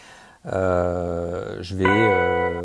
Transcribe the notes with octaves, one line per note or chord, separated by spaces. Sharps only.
B4 F#5